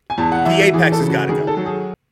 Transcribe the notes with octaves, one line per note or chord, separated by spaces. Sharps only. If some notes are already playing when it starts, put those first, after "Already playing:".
G#5
E2 A5
F#5
E3 E5
F#4
E3 G#4
A4
C#3
F#4
D#3 G#4
A4
F#3
G#4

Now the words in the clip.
The Apex has got to go.